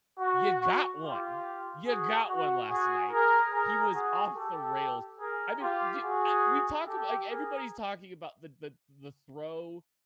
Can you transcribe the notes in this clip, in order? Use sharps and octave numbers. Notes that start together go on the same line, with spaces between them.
F#4
F4 G4
F#4 G#4
F#4
F#4 G#4
G#4 A#4
G#4 A#4
F#4 G#4
G4 A4
G#4 A#4
F4 G4
F#4 G#4
G4 A4
G#4 A#4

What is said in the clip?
You got one. You got one last night. He was off the rails. I mean, we talk about like everybody's talking about the the the throw